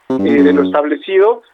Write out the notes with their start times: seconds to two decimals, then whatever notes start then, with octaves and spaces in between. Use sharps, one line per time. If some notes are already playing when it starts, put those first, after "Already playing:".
0.10 C3
0.19 G2
0.28 A#2
0.37 F#2